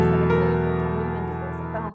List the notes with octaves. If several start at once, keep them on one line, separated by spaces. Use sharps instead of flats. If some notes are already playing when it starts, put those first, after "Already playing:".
Already playing: E2 B2 F#3 A3 A4
A#4